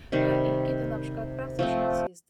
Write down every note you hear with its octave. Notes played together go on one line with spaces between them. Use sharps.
C3 D#3 G3
F3 A3 C4